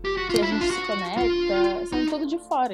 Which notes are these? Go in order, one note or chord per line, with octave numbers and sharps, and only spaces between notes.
G4
F#4
F4
E4
D4
F4
F#4
F4
D#4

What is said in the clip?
que a gente se conecta são tudo de fora.